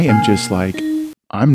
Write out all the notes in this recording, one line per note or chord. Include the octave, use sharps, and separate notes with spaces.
B2 A#3 G#5 F6 C7
D#4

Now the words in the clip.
am just like, I'm